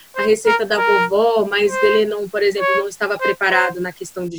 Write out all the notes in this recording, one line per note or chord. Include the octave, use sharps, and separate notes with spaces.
C5
A#4
A#4
C5
C#5
C5
C5